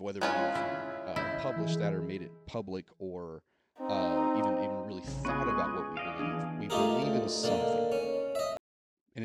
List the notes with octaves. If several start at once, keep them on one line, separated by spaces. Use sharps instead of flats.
G#3 C#4 F4 F#6
E4
E4 D#5 G6
E3 G#4
C4 D#4
A#1 C#3
G#3 B3 C#4 F4 G#4 B4 C#6
D5 D#5 F5
E3 B3 D4 G#4
A3 D#4 F4 G4 G#4 A#4
D2
D3 D#3 A#3
C#4
D#5 E5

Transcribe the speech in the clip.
whether we've uh, published that or made it public or uh, even even really thought about what we believe. We believe in something, and